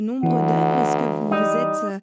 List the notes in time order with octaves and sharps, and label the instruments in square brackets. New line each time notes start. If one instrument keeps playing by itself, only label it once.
[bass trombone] D2 [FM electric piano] E3 [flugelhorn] F#5
[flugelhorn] G3 [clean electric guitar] D#4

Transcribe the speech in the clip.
nombre d'œuvres, est-ce que vous vous êtes euh,